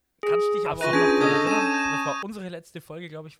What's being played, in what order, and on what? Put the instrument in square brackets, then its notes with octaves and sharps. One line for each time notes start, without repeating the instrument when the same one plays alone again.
[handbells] G#4
[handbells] F4 B4 [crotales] C#6 A#6 D#7
[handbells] C#4 D4 G#4 [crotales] G6 G#6 A#6
[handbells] D4 A4 D#5 [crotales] D#6 G#6
[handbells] C#4 A5 [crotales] D#7 E7
[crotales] G6 E7